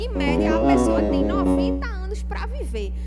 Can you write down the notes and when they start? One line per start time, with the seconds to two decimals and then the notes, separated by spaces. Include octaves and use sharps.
0.15 F#2
0.27 E2
0.39 G#2
0.50 A2
0.62 C#3
0.74 B2
0.86 A2
0.98 G#2
1.09 F#2
1.21 G#2
1.33 F#2
1.45 F#2
1.57 F#2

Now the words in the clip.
Em média, a pessoa tem 90 anos para viver.